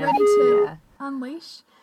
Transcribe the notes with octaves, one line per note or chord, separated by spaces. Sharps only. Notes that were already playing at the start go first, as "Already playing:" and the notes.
A#5
G#5
G#4